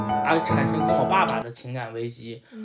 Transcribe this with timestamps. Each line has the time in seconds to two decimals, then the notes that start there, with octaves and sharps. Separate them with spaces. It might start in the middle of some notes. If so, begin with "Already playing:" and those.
Already playing: A2 G#3 A5
0.09 F#5
0.49 A2 E3 A3
0.80 F#5
0.89 E5